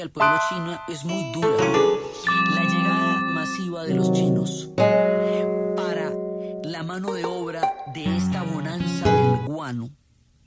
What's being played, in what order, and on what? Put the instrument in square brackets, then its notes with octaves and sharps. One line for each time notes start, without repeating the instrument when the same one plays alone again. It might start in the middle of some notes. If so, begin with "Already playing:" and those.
[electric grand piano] E5 A5 C6 D#6 F#6 D7
[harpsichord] E4
[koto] A3
[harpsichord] C2 F4 D6 [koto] F#3 C#4
[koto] D4 [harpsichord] G#4 B4
[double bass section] F3 G3 C4 [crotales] D6 A6
[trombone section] C3 D#3 F#3
[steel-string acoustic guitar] F#3 G#3
[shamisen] A#4
A#4
G5
[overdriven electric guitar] F#2 [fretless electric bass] F#3
[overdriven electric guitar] C#3
[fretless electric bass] F3 [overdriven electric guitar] C#4
[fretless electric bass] G2 B2 F#3 [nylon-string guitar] G#4 B4